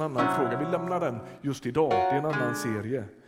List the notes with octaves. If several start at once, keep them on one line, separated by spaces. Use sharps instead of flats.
C3 F#3 C#4 E4
F4 F#4 A#4 C#5
D3 G#3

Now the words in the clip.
annan fråga. Vi lämnar den just idag, det är en annan serie.